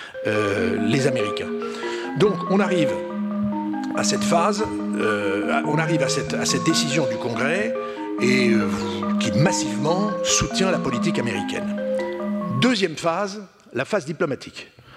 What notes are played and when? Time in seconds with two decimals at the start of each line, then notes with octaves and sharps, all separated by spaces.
0.14 C5
0.35 G#4
0.56 A#3
0.78 A#3
0.99 C5
1.20 G#4
1.41 A#3
1.62 A#4
1.83 F4
2.04 C4
2.26 F3
2.47 G#3
2.68 C5
2.89 F4
3.10 G#3
3.31 G#3
3.52 D#4
3.73 C4
3.95 G#3
4.16 G#3
4.37 G#4
4.58 D#4
4.80 G#3
5.01 G#4
5.22 D#4
5.43 A#3
5.64 D#3
5.86 C5
6.07 G#4
6.28 A#3
6.49 F3
6.70 A#3
6.91 C5
7.12 F4
7.34 A#3
7.55 C5
7.75 G#4
7.97 D#4
8.18 G#3
8.39 G#3
8.61 A#4
8.82 F4
9.03 G#3
9.24 C5
9.45 D#4
9.66 G#3
9.87 F3
10.08 C5
10.29 G#4
10.51 A#3
10.72 F3
10.93 G#3
11.15 F4
11.35 C4
11.57 G#3
11.78 C5
11.99 F4
12.20 G#3
12.41 F3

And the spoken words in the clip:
les Américains. Donc, on arrive à cette phase, on arrive à cette, décision du Congrès qui massivement soutient la politique américaine. Deuxième phase, la phase diplomatique